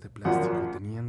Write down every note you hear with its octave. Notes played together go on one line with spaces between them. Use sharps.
G#1 F#2 F3 A#3 F4 F#5